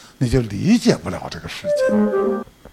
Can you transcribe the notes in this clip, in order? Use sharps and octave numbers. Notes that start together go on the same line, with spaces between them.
D5
C5
G#3
G4
A#3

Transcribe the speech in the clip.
你就理解不了这个世界。